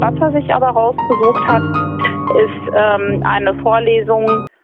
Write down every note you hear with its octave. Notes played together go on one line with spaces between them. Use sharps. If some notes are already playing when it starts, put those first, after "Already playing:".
Already playing: F2 C3 D#3
A#5
C6
C#6
D#6
G2 D#3 F6
D#6
C#6
C6
C#2 C#3
D#6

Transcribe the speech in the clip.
Was er sich aber rausgesucht hat, ist ähm, eine Vorlesung,